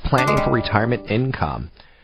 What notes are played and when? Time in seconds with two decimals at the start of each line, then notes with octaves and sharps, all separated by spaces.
0.18 D4
0.27 G#3
0.37 G3